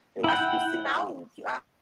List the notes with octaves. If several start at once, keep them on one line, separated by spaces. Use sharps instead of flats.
E4 F#5 G5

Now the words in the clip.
Eu acho que o sinal, a,